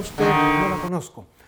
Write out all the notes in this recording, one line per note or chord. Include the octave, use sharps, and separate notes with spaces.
D3 D#3